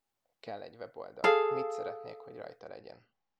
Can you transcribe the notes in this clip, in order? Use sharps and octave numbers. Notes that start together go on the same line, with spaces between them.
G#4 A4 F5